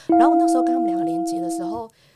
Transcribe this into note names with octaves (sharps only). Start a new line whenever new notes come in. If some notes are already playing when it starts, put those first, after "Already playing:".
E4 F5